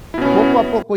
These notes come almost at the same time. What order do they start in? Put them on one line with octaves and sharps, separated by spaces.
E4 B2 C#4 B3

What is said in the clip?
Poco a poco